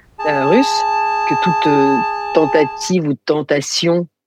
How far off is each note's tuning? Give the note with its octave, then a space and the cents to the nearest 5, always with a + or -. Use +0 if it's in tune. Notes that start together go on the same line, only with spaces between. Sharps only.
G#4 -15 A5 +0